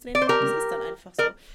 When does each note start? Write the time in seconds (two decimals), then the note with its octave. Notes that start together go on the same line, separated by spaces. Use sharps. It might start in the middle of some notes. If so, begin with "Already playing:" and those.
0.15 D5
0.22 C5
0.29 G4 A#4
1.18 A#4 D5